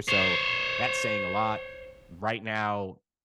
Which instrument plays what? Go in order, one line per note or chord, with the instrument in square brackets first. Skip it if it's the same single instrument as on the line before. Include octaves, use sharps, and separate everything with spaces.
[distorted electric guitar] C5 C#5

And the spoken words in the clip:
So that's saying a lot. Right now,